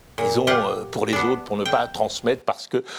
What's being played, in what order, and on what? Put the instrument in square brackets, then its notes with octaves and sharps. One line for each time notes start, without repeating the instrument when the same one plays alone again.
[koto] A#2
F4 G4 F#5
B3 D4
G5